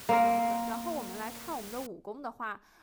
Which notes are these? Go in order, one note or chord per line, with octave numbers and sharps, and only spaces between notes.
A#3 C4 A#4